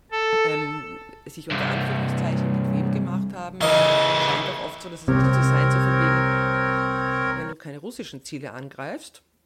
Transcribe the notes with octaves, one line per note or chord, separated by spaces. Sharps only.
A4
C2 G2
C#3 E3 A#4 D#5
C2 C3 C4 A#4 C#5